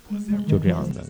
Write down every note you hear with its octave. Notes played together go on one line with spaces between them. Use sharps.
G#3
G#3
D#3
F3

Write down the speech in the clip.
就这样的。